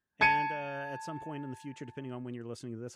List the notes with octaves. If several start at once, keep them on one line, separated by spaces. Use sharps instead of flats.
A5 G#6 C#7 D#7